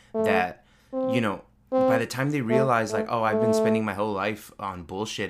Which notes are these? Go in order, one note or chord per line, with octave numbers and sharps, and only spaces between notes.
A3
C4
C4
A3
A3
A3